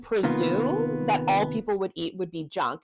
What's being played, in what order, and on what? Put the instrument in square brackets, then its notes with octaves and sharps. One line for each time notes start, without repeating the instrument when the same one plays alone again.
[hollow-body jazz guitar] C3 D#3 A#3 B3 F4